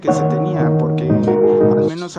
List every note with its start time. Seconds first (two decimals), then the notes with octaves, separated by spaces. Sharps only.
0.08 D#3 A#3 D#4 C#5 F#5
0.60 D#3 A#3 D#4
1.10 A#2 G#3 D#4
1.27 F#4 A#4
1.44 G#4
1.61 A#2 G#3 D#4